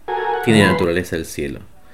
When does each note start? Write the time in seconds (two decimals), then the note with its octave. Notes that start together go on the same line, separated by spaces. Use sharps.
0.08 F#4 A4 A#4 G#5
0.33 F#5
0.48 D3 E3 G#3 A3 F4
0.61 B4 B5 C6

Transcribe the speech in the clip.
tiene la naturaleza del cielo.